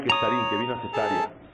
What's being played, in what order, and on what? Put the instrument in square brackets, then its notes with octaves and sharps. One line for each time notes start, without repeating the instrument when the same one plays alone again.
[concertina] C#5 [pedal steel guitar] A#5 D#6
[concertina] G#4 A4 A5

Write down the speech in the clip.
Kesarín, que vino a Cesaria,